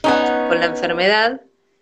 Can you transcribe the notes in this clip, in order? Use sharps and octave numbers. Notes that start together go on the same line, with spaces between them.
B3 C#4 D#4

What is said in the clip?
con la enfermedad.